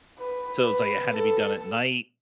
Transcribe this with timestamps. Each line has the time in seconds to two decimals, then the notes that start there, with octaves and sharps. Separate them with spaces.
0.19 B4
0.65 B4
1.11 A4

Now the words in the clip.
so it was like it had to be done at night.